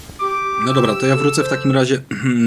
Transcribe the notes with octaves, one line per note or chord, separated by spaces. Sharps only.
G4 D6
E6
A4
C5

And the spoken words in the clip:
No dobra, to ja wrócę w takim razie